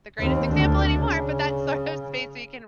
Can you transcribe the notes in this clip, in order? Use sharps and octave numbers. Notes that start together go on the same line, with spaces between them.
D#2 C4
D2 D4
C#3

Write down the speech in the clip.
the greatest example anymore, but that sort of space where you can